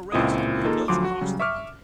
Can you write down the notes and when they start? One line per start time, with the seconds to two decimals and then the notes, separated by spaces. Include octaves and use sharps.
0.12 C#2 A#2 C4 E4 D#5 D#6
0.65 A#3 D#4 F4 G#4 A4
0.88 D2 F3 F#3 C6 D6
1.04 F#4
1.21 C#3 F#3 G3
1.40 E5 C#6 D6 F6